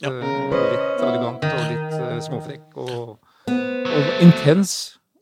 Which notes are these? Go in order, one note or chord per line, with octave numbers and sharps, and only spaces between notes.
C#3 A#4
C#4 B4 C5 D#5
B3 E4
D#3
B3 C5
F#3 A3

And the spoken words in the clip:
Ja. Eh, Litt arrogant og litt eh, småfrekk. Og, og intens